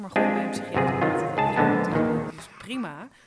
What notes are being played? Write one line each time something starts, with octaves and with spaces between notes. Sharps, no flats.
G#3 C4 D4 F4 G4 G#4
G1 F#2 C3 G#4
D#3 F#3 F4
C#2 G#4 A5
A#1 D3 G#3 B3 A5
D#2 A#2 D#3